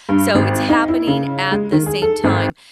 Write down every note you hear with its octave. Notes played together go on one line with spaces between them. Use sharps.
G2
G#1
D#4
E4
C#3
G#3
D#3
G#4
A4
G#1